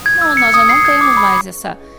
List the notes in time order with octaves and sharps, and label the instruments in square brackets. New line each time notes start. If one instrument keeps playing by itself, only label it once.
[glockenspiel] G#6
E6
C#7
D#6
C7
G#6
D6
B5